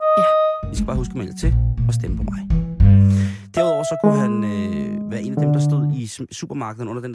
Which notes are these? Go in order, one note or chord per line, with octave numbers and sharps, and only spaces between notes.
D#5
F#2
G#3
F#3
A#1
A#2
A1
G3
E3
G2
E5
G#3
D3